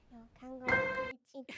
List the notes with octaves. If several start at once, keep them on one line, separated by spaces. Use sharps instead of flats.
C5 G6 C7